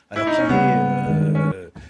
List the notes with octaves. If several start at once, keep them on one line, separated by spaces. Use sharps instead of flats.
E4
D#4
C#4
C#3 G3 A#3 B3
G2 D#3 G#3
C#4